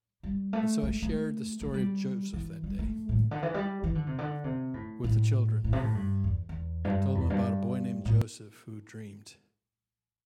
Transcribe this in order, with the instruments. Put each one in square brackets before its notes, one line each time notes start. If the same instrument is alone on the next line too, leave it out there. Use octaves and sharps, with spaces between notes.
[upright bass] G3
A3
A3
A3
A3
G3
E3
G3
A3
A2
C3
D3
E3
G3
E3
D3
C3
D3
C3
A2
A2
A2
C3
A2
G2
E2
E2
G2
E2
G2
A2